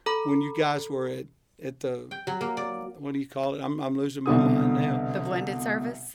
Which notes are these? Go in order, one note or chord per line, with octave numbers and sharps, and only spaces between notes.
A4 A#5 B5
G5
F#3
A#3
D5
C2 B2 D3 D#6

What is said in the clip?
when you guys were at at the what do you call it? I'm I'm losing my mind now. the blended service.